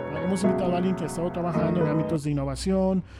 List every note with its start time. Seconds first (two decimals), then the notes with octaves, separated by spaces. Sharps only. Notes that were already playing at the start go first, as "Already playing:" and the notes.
Already playing: E1 E2 B2 B4 C#5
0.16 C#5
0.44 C#2 B2 F#3 E5
1.54 F#2 D#3 A3 D#5
1.81 B4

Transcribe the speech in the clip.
Ah, hemos invitado a alguien que ha estado trabajando en ámbitos de innovación,